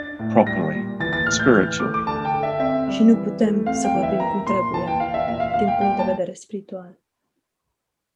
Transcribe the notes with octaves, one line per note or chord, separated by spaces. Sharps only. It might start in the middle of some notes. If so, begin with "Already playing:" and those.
Already playing: D4 A6
A2
G3 A#6
A#2
E3 A6
A6
A2 F6
G6
E3 F6
A3 D6
D6
D3 A5
G5
D3
E5
C4 E5
G3
E3
A3
C4 F5
G5
E3
E5
A#3 A#5
A#2 C6
E3 A5
G5
E3 F5
E5
A#2 E5
F5
A#2 F5
G5
G3 G5
A5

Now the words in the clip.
properly spiritually? și nu putem să vorbim cum trebuie din punct de vedere spiritual?